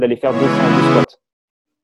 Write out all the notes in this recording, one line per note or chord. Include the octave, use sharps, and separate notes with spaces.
C#3 E3 G#3 B3 E4 C#5
D#5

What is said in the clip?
d'aller faire deux séances de squat